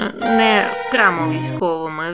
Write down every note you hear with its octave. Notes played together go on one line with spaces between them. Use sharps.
A#4 B4 F5 G5
C3 D#4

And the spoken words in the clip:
не прямо військовими.